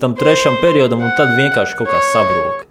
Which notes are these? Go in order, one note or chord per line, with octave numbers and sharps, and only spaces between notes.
C5
F#5
C#5